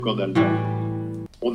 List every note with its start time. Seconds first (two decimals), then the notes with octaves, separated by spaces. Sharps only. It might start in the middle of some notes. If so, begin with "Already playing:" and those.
Already playing: B2
0.35 A2 E3 G3